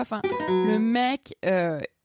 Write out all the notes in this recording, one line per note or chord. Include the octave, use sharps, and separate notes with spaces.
G4
B4
D#4
F#3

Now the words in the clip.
Enfin, le mec, euh,